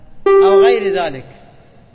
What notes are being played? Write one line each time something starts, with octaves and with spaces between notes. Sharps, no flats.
G4